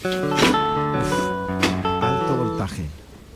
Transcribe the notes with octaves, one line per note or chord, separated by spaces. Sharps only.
F#3
D3
A4
D2 B4
D2 A4
D3
F#3
F#2 B4
F#2
F#2
F#2
F#2 A4
F#3 A4
E3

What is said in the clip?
Uf, alto voltaje.